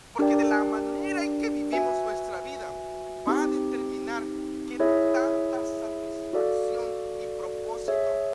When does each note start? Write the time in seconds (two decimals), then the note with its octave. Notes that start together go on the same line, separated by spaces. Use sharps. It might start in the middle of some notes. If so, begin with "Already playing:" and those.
0.19 D4 G4 A#4 D5 G5
1.72 F#4 B4 E5 G#5
3.27 C4 D#4 G4
4.79 E4 G#4 C#5 E5
6.33 F#4 A4 D5 F5
7.88 G#4 C#5 E5